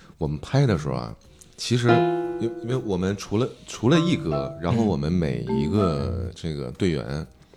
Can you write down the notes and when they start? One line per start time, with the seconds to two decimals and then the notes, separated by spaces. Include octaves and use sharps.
1.89 E3 F4
3.94 D3 E4 D5 C6 D6
4.32 E5 G5 E6
4.72 G#3
5.47 A3 G4
5.78 E5 D#6 E6
5.99 F2